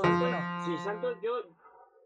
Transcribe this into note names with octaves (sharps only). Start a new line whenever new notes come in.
F3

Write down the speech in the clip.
Pues bueno. Sí, Santos, yo...